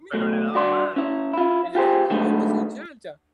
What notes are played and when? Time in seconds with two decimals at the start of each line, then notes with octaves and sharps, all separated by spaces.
0.13 B2 F#3 A3
0.54 G2 F#4 D5 C6
0.96 C#4 E4
1.33 E4 F4
1.75 F4 G4 G#4 C5
2.10 D3 F#3 G#3 A3 B3 D#4